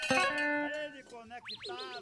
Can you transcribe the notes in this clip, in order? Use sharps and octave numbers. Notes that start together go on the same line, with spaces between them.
C4
F#4
C#5
D4